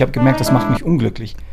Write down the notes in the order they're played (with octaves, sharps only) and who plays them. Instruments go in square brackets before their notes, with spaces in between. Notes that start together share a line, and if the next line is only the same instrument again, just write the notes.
[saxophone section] D4
D#4
[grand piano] A1 G#2 E3 [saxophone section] D4 E4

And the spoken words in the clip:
habe gemerkt, das macht mich unglücklich.